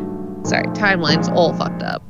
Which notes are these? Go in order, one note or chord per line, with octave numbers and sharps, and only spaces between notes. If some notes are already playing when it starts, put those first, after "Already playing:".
Already playing: G2 D#3 F#3 A3
B1 A#2 F3 A3
A#1 A#2 F3 G#3